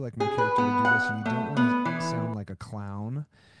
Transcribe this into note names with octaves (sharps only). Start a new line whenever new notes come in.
G#4
B4
B3
F#5
A3
B3
E3